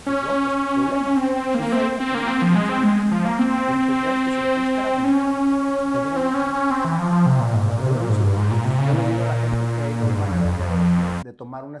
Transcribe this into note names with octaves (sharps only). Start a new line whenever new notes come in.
C#4
C4
C4
A#3
C4
C4
A#3
C4
F3
G#3
C4
G#3
F3
A#3
C4
C#4
C4
C#4
C#4
C4
E3
F3
F3
C3
A#2
G#2
A#2
C3
A#2
G#2
G2
G#2
A#2
C3
C#3
A#2
G#2
G2
F2
F2
F2